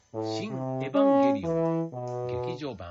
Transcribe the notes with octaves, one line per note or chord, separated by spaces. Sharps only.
A2
C3
C#4
E3
B2